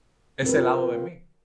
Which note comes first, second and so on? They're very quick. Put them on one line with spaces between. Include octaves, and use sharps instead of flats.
C4 A#4 B4 D#4 F4